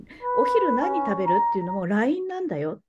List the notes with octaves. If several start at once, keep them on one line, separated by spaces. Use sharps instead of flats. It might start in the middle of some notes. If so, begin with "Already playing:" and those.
B4
C#4
A#5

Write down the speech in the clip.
お昼何食べる？っていうのも LINE なんだよ。